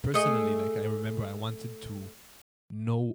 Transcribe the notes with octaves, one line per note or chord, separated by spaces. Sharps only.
A3 G#4 D#5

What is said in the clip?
personally like I remember I wanted to know